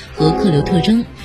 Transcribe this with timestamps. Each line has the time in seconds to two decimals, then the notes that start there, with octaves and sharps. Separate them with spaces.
0.17 E3 G#3 C4 F#4 G#4
0.48 B2 G3 B3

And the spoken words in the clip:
和客流特征，